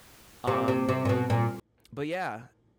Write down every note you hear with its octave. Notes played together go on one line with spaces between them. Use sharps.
C3
C3
C3
A#2
B2
A#2